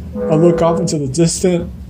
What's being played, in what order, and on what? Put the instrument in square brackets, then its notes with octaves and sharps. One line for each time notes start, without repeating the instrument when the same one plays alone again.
[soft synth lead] G#3 [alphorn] B4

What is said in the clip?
I'll look off into the distant.